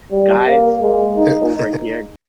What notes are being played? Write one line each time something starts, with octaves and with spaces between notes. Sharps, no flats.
G3
A#3
G#3
D#4